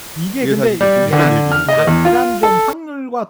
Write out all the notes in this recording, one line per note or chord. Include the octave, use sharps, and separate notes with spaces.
G3
D3
F6
D#5
E2
F4
A4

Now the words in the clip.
이게, 이게 근데 사실 좀 불리한 약, 얘기긴 한데. 약간 좀 확률과